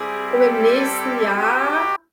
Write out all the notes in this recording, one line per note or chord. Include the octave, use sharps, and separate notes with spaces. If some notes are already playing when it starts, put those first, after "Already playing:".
Already playing: G3 C4 E4 G4 G#4
A4
B3 D#4 F#4 G4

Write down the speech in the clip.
um im nächsten Jahr,